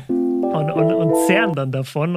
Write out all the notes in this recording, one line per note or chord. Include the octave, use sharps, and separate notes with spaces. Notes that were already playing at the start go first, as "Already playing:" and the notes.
A3 C4 F4
G4 D5 G5
E4 A4 E5
E4 B4 F5 A5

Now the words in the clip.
und, und, und zehren dann davon.